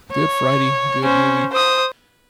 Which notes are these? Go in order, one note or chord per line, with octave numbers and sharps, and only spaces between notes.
C#5
C#4 C5
C5 D#6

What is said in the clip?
Good Friday, good movie.